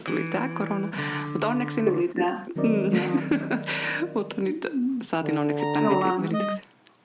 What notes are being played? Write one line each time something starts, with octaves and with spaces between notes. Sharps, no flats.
E3
D3
D#3 F#3 C4 A#4 D5 D#5
D3
A#5
D#5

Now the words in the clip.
tuli tämä korona. Mutta onneksi tuli nyt... Tämä. Mm. mutta nyt saatiin onneksi tämän ollaan, välityksen.